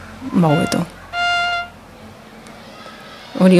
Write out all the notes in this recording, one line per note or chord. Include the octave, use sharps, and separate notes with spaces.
F5
F5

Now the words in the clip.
ba hobeto hori